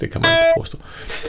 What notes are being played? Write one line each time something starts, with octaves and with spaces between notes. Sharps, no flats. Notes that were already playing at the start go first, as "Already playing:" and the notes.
E4